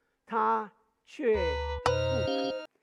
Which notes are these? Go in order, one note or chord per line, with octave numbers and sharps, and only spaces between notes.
D2 B4 A#5
F2 B2 D#4 B4 C5 A#5 F6
C#4 G4 F5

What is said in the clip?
他却不肯，